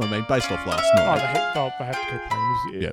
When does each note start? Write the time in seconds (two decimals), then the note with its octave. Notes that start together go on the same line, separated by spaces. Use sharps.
0.01 A#3 D5
0.40 C#4 F4 D5
0.72 D#5
0.78 C#4 E5
0.97 F5
1.16 F4 G#4 F5
1.35 F5
1.54 D4 F#5
1.93 F4 G#4 G5
2.30 C4 B5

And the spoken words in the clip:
I mean, based off last night. Oh, they, ha- well, they have to keep playing him. He's, Yeah.